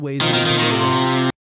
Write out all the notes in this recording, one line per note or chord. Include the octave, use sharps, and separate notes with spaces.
D#3 F3 C4 F4
D#3
D#3
D#3
C3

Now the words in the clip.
ways that it can go wrong